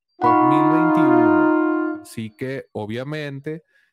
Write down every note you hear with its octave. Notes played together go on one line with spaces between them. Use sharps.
D#4 F4 F#5 B5 C#6